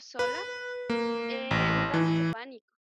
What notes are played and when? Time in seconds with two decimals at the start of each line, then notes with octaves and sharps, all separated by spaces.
0.19 B4
0.90 A#3
1.51 A1
1.94 E3